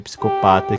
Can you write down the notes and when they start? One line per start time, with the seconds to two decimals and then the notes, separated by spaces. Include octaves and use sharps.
0.20 G4